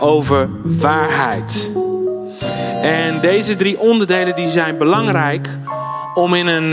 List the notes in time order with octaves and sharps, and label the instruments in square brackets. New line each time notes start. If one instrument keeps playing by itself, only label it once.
[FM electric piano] C3
F#2
G#2
E3
A#4
A#5
A2
G#3
F#4
D#5
[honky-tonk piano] G#1 B3 [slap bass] C3 F3 A#3 [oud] G3 [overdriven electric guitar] F4
[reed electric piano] C#5 D#5 F5
E4
C#3
D#5 A5 C6 C#6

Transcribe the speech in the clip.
over waarheid. En deze drie onderdelen die zijn belangrijk om in een